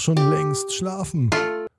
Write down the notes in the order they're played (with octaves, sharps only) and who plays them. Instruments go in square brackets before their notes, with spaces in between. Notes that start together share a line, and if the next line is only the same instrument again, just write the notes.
[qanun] G4
[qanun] A3 [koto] F4